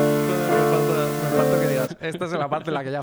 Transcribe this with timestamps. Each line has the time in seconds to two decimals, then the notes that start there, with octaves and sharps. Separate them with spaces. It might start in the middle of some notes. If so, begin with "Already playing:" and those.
Already playing: D3 A3 D4 F4
0.49 D3 A3 D4 F4
1.32 D3 A3 C4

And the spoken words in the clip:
Joder, me parto, me parto que digas, esta es la parte en la que ya